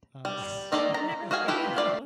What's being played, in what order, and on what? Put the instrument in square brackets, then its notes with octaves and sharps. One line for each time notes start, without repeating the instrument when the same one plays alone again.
[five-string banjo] G3
A#3 D#4 A4 D5 D#5
A#5
F#4 D#5 F5 G#5
E4 F4 G4 A4 B4
F4 D5 F5